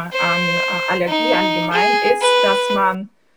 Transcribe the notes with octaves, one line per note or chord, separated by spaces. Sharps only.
C5
D#4
G#4
B4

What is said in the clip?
an äh, Allergie allgemein ist, dass man